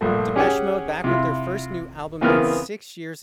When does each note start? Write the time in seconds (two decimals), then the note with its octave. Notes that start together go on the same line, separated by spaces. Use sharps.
0.01 A#1 G2 A3
0.36 C#4 G4 G#4 C#5 F#5 G#5
1.04 C3 E4 F4
2.21 C#3 E3 B3 C4 A#4 F6